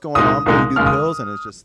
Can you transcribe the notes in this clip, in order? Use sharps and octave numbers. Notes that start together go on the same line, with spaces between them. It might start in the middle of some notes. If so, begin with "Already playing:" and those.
C2 A#2 G#3 D#4 D#6
C2 A#2 G#3 D#4
D#2 C#3 G#3 F6
D#6